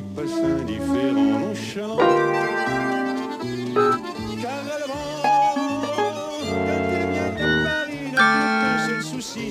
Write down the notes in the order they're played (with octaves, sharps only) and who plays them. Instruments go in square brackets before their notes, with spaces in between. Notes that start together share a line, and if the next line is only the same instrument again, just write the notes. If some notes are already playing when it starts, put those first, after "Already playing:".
[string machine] E4
C#4
[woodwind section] G#3 A#3 G4 [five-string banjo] F4 A#4 B4
[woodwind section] A#2 G5 E6 [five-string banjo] G#4
[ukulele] G#5
C#4
D5
G#4
[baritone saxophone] F#2 [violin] A3 F5
[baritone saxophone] D#2 [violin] F#6 A#6
[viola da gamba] A3 [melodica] G5 [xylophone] D6 G6 [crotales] F6 A6 C#7